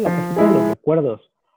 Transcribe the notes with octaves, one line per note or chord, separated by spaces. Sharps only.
F3
G#3 E4 G#4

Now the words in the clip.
La cajita de los recuerdos